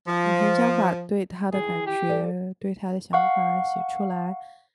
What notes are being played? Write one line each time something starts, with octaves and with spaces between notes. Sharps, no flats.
F3
D#3 E3 G#4
G4
G3 A4 D5
F5 F#5 C#6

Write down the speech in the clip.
你很想把对他的感觉、对他的想法写出来，